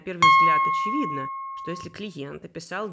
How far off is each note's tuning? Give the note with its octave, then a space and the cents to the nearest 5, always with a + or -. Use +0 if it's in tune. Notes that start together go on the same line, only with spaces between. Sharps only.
C#6 -45